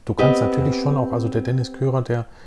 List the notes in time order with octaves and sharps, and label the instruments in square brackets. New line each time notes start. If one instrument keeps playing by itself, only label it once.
[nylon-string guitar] B3 C4 G4 D#5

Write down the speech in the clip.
Du kannst natürlich schon auch, also der Dennis Köhrer, der,